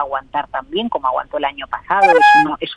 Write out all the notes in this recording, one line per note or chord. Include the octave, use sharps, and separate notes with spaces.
G5
G#5
B4
G#5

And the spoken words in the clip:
a aguantar tan bien como aguantó el año pasado, es, uno, es